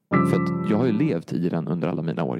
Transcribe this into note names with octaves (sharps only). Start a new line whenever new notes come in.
G2 C#3 F3 D6 E6 B6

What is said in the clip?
För att jag har ju levt i den under alla mina år.